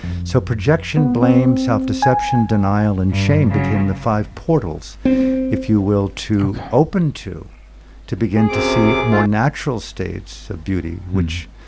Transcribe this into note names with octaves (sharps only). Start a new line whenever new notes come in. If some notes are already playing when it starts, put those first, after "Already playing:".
F2
B3
C4
G#5
G2
C#3 F#3
C4
G#4
F#2 C3 D6
A3 F4